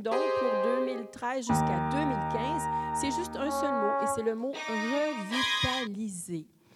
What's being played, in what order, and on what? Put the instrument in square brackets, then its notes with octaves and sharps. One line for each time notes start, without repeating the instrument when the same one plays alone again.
[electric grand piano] G4 G#4 D#5 [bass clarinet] C5
[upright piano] D#2 [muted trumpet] A#5
[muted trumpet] C#4
[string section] D#4 D6
B5 C6 D6 D#6 G#6 A#6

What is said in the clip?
donc pour 2013 jusqu'à 2015. C'est juste un seul mot et c'est le mot revitaliser.